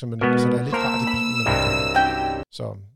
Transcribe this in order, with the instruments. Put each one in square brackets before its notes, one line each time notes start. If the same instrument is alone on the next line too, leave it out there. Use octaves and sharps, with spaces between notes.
[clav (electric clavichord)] B2 B3 [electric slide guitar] G#3 A#4
[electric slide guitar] A#3 A5 [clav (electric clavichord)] A#4 C5 [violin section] E6
[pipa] B5
[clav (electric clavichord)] C2 G2 G3 [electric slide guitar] F#3 A#4 D#5
[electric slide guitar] C#4 D#4 G4 [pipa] F#4 G5